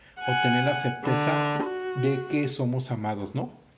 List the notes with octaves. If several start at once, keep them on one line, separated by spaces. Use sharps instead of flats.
F#5 G#5
D3
F#4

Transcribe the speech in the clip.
o tener la certeza de que somos amados, ¿no?